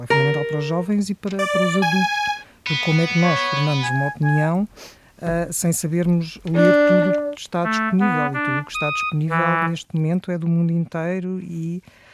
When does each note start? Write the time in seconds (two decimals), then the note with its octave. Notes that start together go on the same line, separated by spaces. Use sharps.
0.10 A#4
1.39 D5
1.82 G#5
2.67 B3
3.24 C#5
3.83 G#5
4.24 G#5
6.55 D4 D5
7.64 A3
8.00 B3
8.34 D4
8.74 D#6
9.30 E3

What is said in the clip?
É fundamental para os jovens e para, para os adultos, porque como é que nós formamos uma opinião uh, sem sabermos ler tudo o que está disponível? E tudo o que está disponível neste momento é do mundo inteiro e